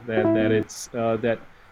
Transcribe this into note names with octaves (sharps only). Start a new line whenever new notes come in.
F#4
A2 E4
B3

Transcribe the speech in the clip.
That that it's uh, that